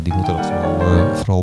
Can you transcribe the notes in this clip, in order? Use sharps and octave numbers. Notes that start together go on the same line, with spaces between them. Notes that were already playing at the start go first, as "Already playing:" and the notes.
D#2 G#5
G5
D#3 G3 A#3 F#5
D5
D#2 C#5
C5
D#3 G3 A#3
C#5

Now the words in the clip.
die moeten dat vooral, vooral